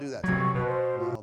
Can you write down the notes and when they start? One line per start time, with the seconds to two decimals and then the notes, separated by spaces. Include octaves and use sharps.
0.24 C3 F#3 G#6
0.38 C#6
0.55 B2 B4
0.66 C5
0.98 F4